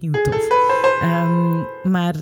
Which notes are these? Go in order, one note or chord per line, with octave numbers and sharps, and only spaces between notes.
G#4
A4
B4
C5
C5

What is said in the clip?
niet hoe tof. Um, maar